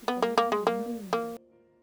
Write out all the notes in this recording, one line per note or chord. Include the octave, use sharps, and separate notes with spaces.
B3
A#3
A#3
G#3
A#3
A#3